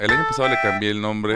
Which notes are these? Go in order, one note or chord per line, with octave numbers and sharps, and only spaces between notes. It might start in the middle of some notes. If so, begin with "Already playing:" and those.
A4 A6
E5 G5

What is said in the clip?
El año pasado le cambié el nombre.